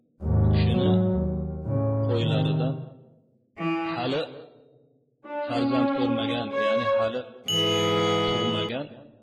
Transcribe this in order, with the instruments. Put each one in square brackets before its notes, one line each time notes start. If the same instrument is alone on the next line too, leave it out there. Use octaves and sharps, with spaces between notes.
[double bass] D#2 G#2
G#2 F#3
D#2
A2 C#3
C3 D#3
[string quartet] E3
[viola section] D4
C#4
C#5
[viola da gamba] G#2 E3 G#4 [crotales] F#7